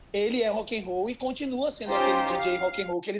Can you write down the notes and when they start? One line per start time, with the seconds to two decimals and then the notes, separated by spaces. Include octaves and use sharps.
1.86 C#4 D#4 F4 G4 C5
2.37 F5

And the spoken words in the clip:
Ele é rock and roll e continua sendo aquele DJ rock and roll que ele